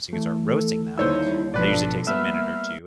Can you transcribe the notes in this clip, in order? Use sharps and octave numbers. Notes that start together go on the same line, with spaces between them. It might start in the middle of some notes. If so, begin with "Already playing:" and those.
E3 A3
A4
D#2 D3 G3 D#4 E4 C5 C#5 E6
G#1 B2 F3 D4 A4 B4 D5
G3 A#3 B3 E5 F6